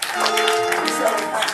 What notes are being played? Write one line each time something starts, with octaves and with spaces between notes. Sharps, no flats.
A3 F4 G#4 A4 F5
A#3 D#4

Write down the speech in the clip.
He deserves it.